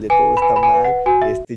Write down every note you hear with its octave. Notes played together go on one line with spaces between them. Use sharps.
B4 G#5
B5
B4 G#5
B5
G#5
B4
F#5
F#4 G#5
E5